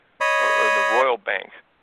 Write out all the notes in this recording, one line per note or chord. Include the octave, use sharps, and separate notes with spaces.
C#5 D#5 B5 D#6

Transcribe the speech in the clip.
or, or the royal bank